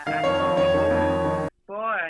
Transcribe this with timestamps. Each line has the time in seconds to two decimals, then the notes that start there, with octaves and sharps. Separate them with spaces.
0.07 D#3 F5
0.24 F2 C#5
0.40 F2 C#5
0.57 D#3 C#5
0.74 D#3
0.91 F2
1.07 F2
1.24 D#3